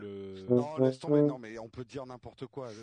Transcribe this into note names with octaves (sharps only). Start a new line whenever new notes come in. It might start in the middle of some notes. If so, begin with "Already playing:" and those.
B2
C3
D3